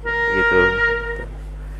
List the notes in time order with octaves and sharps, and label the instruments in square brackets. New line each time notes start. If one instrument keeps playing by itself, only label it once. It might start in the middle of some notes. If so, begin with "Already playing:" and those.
[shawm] A#4